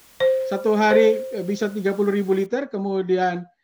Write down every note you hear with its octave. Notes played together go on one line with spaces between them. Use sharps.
C5
C5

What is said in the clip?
Satu hari eh, bisa 30 ribu liter, kemudian